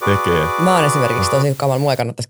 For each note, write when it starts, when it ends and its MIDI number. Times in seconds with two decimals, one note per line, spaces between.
0.01 1.41 66
0.01 1.41 68
0.01 1.41 71
0.01 1.41 74
0.01 1.41 86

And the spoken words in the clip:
tekee. Mä oon esimerkiksi tosi kamal, mua ei kannattaisi